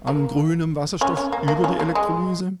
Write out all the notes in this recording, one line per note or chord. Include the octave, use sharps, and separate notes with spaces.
A#3
C#4
C#4
A#3
A#3
C#4
A#3
G#3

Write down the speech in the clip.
an grünem Wasserstoff über die Elektrolyse.